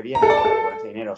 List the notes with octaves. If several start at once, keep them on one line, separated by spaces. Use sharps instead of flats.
A#5
A4
D5
A5
A4